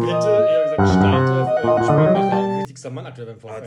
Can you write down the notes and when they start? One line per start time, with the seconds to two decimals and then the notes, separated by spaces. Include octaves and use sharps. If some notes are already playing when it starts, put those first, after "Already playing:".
Already playing: A#2
0.10 D#5
0.78 G2 F#5
0.90 F#2
1.01 G2
1.13 C3
1.47 D#5
1.57 F#5
1.64 A#2 D#5
1.77 A#2 F#5
1.88 D3 D#5
1.98 D#3
2.06 F#3
2.15 G3 G5
2.32 G3 A5
2.49 A5